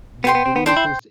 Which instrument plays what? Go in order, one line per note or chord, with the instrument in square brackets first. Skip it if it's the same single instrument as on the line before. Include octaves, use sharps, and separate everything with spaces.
[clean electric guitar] B3 [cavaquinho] C5 G5 C6
[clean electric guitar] B3
C4
B3
[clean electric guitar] D4 [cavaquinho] C5 G5 C6
[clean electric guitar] E4